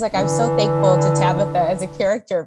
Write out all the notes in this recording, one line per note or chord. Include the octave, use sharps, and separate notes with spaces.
D3 E3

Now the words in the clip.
like i'm so thankful to tabitha as a character